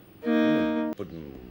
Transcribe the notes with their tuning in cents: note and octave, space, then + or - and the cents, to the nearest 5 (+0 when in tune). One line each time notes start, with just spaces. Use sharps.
A#3 +0 D#4 +0